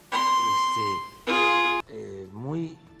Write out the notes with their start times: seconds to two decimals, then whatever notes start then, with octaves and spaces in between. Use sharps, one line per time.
0.12 C6
1.27 F4 G#4